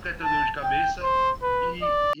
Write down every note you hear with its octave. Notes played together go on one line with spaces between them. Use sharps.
A5
G5
C5
B4
D5